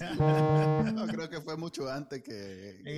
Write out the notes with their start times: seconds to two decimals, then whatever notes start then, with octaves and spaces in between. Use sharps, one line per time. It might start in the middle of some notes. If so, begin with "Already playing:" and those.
0.19 D3 D#3
0.49 D3
0.79 A3